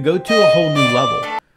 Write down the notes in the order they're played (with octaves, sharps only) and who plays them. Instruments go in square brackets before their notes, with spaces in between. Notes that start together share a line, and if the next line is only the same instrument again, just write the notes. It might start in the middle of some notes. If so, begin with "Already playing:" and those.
Already playing: [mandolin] G4 C5
[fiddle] D#5
D5
[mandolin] A3 D4 A4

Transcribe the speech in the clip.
go to a whole new level.